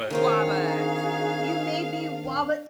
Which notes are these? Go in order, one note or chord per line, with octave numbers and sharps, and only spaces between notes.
D#3 C4 D4 D#4 F#4 G#4 C#5 F5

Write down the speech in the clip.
Wobbit. Wobbit. You may be wobbit